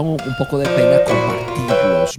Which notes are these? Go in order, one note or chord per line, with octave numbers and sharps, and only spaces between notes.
F5
F3 D4 D#4
A#2 E4 F#4
A#4
F4
B4 C#5 E5 G5